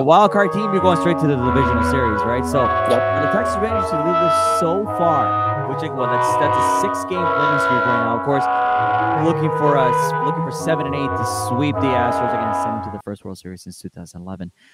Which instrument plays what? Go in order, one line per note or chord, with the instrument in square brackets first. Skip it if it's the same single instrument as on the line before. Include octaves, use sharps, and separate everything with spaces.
[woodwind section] D#3 [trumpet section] D#4 G#4 C#5
[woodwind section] D#3
F#2
[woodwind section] E2 [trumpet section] C#4 E4 B4
[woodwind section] E2
E2
[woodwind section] G#2 [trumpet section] F#4 C#5 E5
[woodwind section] F#2
E2
[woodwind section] F#2 [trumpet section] E4 A4 E5
[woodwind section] F#2
[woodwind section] G#2 [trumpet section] D#4 G#4 B4 D#5 F#5
[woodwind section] A2
C#3
E3
C#3
[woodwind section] B2 [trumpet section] D#4 F#4 B4 D#5
[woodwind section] G#2
G#2
F#2
[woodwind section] F#2 [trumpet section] C#4 E4 B4 E5
[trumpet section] G#3 C#4 G#4 B4 F#5
[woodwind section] A2
G#2
A2
D#3
D#3
[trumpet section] D#4 G#4 B4
[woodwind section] C#3
D#3
E3
D#3
[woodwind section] F#2 [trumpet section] B3 F#4 B4
[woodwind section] F#2
F#2
G#2
[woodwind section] F#2 [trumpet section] G#3 B3 E4 G#4 D#5
[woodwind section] E2
F#2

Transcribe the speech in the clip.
a wild card team, you're going straight to the divisional series, right? So Yep. for the Texas Rangers to do this so far, which like well, that's that's a six game winning streak right now. Of course, looking for us looking for seven and eight to sweep the Astros again and send them to the first World Series since 2011.